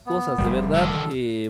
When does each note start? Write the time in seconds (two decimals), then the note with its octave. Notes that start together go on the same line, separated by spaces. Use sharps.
0.06 B3
0.38 F1 C#2 G3
0.74 D3 D#3 A4